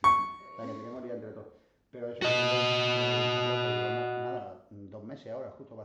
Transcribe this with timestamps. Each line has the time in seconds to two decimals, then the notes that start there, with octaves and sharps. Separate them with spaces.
0.04 C#6
2.22 F#4 D#5